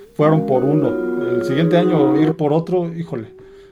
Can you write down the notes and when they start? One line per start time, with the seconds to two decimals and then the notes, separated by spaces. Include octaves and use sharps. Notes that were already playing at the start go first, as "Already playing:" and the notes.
0.19 G#3 C#4 F#4 A#4 F5
0.52 D#4 F#4 A#4 C#5
0.84 F#3 B3 F4
1.17 F4 G#4 C#5
1.50 D#4 G#4 B4
1.82 D#4 F#4 B4 F#5
2.15 F#3 C#4 F#4 A#4